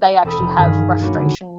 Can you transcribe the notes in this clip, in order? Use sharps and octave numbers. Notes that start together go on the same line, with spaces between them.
E1 C4 A4 B5 D#6
F1
E1 G2 D#3 G#4 F5 B6
G#3 B3 D4 F#4 G#4 C#5
D3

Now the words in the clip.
they actually have frustration